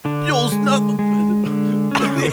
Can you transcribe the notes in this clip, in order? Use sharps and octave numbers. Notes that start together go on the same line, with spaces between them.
D3 D4
G#3
G#3
D3
C#4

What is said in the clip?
yo, snap.